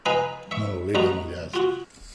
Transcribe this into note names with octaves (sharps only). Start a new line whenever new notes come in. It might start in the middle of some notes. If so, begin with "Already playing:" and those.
D#4 E4 B4 F5 G#5 A#5
E5 C#6
A1 G3 D#4 F#4 A#5
F4 F#4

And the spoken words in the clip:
non lo leggono gli altri.